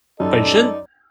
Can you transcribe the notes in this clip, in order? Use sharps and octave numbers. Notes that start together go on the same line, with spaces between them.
F#2 D#4 A4 D5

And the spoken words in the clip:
本身